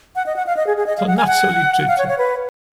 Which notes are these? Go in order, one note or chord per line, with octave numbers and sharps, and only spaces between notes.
F#5
D#5
F#5
F5
D#5
G#4
G#4
D#5
F5
F#5
G#5
F#5
F#5
F5
C#5
C#5
B4